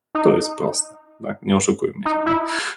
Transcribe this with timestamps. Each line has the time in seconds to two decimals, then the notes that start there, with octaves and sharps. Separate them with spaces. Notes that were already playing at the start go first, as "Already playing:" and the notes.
0.15 D#4
2.05 D#4
2.26 E4